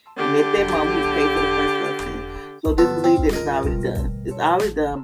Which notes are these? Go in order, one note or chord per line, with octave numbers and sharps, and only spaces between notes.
D3 G4
G2 D3 B3 F4 A4
C4
A#4 D#5
B2 G3
C#5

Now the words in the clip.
And at that moment, he paid for the price for our sin. So just believe that it's already done. It's already done.